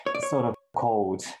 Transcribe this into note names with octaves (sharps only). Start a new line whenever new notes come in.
C#5
D5
C#5